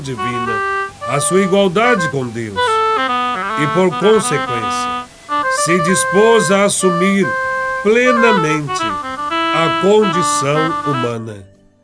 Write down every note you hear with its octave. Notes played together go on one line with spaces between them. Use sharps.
F#4
F#4
G4
D5
D5
C5
B4
A4
C4
B3
F#3
G3
A3
B3
G3
A3
B3
C4
B3
B3
D4
C5
D5
D5
D5
C5
D5
C5
D5
C5
B4
A4
A4
F#4
E4
D4
C4
D4
E4
E4
D4
C4
D4
D4
E4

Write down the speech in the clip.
divina, à sua igualdade com Deus. E por consequência, se dispôs a assumir plenamente a condição humana.